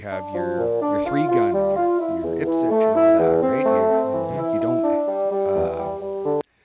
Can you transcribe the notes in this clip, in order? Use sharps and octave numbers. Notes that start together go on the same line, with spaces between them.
D4
F3
A#2
D4
F4
F4
G3
F4
E4
E2
E3
A3
E4
E2
C4
A3
C4
E3
E4
E4
D4
G3
G3
E2
G3
G3
D3